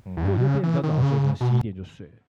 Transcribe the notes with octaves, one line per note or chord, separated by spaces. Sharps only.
E2
G2
B2
C#3
E3
D#3
B2
C#3
B2